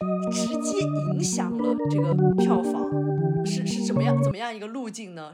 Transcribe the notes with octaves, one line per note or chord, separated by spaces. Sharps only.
F#3 D#5
A#3
D4
D3
F#3
A#3
D4 B4
A#4
D3
B4
F#3
F#4
A#3 G4
D4
D3
E3
G3
A#3
C#3 C#5